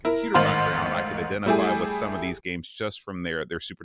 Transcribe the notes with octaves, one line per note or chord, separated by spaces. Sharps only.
E4 A#4
A1 G#2 D#3 C5 F5 C6
G3 A3 E4 G4 G#4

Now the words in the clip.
computer background, I could identify with some of these games just from their their Super